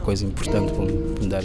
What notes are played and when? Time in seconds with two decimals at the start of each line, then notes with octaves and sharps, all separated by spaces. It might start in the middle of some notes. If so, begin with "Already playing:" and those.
0.45 D#3 G#3 D#4 E4 A#4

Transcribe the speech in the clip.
coisa importante para me dar